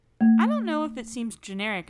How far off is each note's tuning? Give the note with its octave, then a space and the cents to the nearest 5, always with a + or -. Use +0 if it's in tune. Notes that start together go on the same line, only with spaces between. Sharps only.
A3 +40